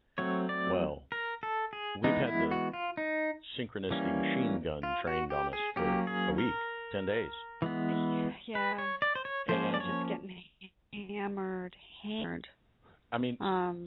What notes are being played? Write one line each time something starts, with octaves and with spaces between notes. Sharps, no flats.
F#3 A3 C4 C#5
D5
A#4
A4
G#4
E3 G#3 B3 D#4
E4
F#4
F4
D#4
E3 G3 A#3 C#4
F4
F#4
G4
G#4
F#3 A#3 C#4 G4
G#4
A#4
E3 G#3 B3
B4
C#5
D5
C5
C#5
F3 A#3 C#4 C5
D5
C#5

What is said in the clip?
Well, we've had the synchronicity machine gun trained on us for a week, 10 days. Yeah, really And- just getting hammered, hammered. I mean, Um,